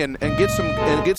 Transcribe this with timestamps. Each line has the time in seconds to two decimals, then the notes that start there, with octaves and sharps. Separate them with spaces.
0.24 C2 A2 D#5
0.77 B2 G#3 A4